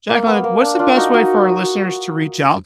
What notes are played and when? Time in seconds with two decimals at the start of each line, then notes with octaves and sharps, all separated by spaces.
0.09 A#3
0.27 B3
0.44 A#3
0.62 D4
0.79 D4 F4
0.96 D#4 F#4
1.14 D#4 F#4